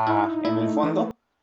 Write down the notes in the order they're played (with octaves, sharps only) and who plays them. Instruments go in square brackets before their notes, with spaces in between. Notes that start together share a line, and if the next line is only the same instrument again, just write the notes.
[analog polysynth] D#4 [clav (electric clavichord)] E4
[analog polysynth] A3 [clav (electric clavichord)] E4
[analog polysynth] E3